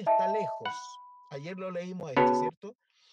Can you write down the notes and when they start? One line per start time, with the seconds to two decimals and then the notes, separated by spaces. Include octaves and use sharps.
0.06 D#5 E5 A5
0.65 F#5 B5
2.16 C#3 B3 F#4 C#5 A5 B5